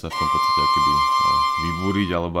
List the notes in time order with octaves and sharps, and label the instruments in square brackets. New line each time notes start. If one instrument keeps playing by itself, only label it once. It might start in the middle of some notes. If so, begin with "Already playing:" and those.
[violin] C6 D6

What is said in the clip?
sa v tom podstate akoby e, vybúriť, alebo